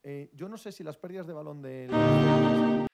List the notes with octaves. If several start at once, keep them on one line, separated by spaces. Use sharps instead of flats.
A#2 D3 A#3 C4 D#4 G4